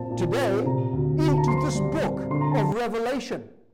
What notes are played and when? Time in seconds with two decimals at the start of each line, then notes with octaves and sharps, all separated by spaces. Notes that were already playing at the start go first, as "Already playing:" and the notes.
Already playing: A#2 C4 A5
0.11 A#2
0.37 C4
0.66 C3 A#5
0.93 D2
1.20 D2
1.28 A5
1.37 A#5
1.48 C4 C6
1.75 G3
2.03 C4
2.30 D3 C6
2.41 A#5
2.51 A5